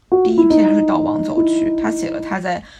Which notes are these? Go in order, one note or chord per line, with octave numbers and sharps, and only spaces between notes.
F#4
F4
E4
D#4
E4